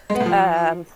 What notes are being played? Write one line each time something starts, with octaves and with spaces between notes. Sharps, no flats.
G#3
B3
A2
F3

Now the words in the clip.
uh,